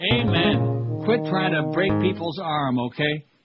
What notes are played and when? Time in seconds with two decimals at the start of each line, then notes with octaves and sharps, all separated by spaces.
0.11 B2
0.18 A#2 C#3
0.28 G#2
0.36 E3
0.45 G#3
0.53 A#2
0.87 D#3
1.89 G#2